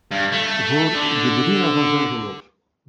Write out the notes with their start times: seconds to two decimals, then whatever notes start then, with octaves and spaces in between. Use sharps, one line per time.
0.11 G2
0.32 A3
0.95 D3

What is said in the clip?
voor de bedienaar van zijn geloof.